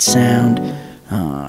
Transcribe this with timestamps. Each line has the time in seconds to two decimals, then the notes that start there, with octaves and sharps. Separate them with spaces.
0.07 G#2 G#3 B3 F#4 B4
0.39 D3 F#3 B3